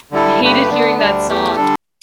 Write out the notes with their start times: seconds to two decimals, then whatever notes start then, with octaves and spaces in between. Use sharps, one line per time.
0.11 D3 G3 E4 A4
0.41 G2 D3 A3 G4 B4
0.70 D3 B3 D4
0.98 D2 D3 G3 D4
1.28 E2 E3 A3 G4
1.56 D3 G3 D4 A4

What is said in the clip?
I hated hearing that song.